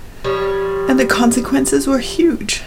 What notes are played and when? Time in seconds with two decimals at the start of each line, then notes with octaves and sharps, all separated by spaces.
0.24 F3 G3 C#5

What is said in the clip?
And the consequences were huge.